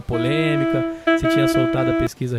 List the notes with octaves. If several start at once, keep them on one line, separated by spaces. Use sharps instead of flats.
E4
E4
E4
E4
E4